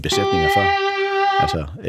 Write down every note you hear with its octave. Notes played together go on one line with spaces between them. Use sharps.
G4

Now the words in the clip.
besætninger før. Altså,